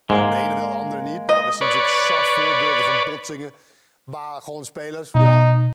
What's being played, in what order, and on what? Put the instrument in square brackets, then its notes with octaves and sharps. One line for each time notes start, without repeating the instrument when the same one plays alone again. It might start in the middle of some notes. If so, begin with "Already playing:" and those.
[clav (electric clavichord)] G#2 [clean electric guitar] G#3 A#3
[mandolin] D#5
[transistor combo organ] B4 C#5 D5
[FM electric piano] B2 [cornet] D#4